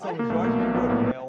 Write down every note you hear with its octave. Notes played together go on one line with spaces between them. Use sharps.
A#3
B1 A3
B2 A#3
B1
A#1 B3
A2 A#3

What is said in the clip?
São Jorge de Bordel.